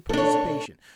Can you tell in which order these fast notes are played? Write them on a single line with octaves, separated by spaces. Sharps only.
A4 D4 C#5